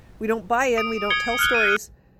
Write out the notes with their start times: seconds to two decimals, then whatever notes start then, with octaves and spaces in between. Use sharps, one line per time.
0.78 D#6 D7
1.10 G#6 C#7 G7
1.39 F6 F#6 G7
1.54 D#7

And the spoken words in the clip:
We don't buy in. We don't tell stories.